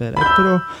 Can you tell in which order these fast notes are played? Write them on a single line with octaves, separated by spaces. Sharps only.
B5 G6 E6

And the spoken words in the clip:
Repro,